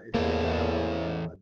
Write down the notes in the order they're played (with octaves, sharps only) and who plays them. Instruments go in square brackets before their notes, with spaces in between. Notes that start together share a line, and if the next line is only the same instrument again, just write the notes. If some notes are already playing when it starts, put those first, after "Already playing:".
[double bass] E2 [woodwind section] G#2 C#3 [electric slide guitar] E3 E4 A4 [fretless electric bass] A#3